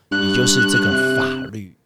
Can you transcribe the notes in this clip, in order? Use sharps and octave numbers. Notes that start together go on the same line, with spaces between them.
G2 F#6
C3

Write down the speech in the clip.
也就是这个法律。